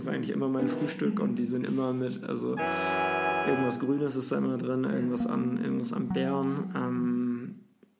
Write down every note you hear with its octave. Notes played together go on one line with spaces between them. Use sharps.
D#3 E3 B3 D4
F#2 E3 G#5
A#3
F#3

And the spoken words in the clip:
ist eigentlich immer mein Frühstück und die sind immer mit, also irgendwas Grünes ist da immer drin, irgendwas an, irgendwas an Beeren, ähm,